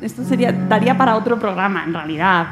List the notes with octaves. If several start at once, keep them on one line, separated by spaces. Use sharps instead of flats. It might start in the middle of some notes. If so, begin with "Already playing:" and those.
C#3 F#3